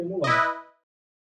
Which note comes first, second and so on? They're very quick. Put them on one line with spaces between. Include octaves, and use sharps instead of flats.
D#5 E4 B4